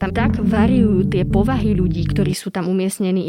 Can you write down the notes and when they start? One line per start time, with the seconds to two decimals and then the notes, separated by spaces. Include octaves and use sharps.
0.01 F2 G3
0.17 F1 A3
0.33 F2 A#3
0.49 F2 A3
0.65 F1 G3
0.82 F1
0.98 D3
1.14 F1
1.30 G1 A3
1.45 G1
1.51 F3
1.62 G1
1.73 G1 D#3
1.95 G1
2.10 D3